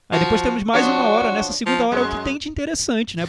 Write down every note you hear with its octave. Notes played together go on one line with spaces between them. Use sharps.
F3 F#4
F3 D4 F#4 C#5
F3
F#2 G#3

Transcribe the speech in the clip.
Aí depois temos mais uma hora. Nessa segunda hora é o que tem de interessante, né?